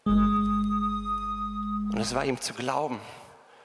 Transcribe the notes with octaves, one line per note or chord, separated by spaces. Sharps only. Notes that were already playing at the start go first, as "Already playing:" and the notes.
G1 G#3 D#6